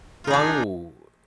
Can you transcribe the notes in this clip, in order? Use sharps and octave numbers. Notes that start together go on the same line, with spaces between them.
D4 D#4 F4 G#4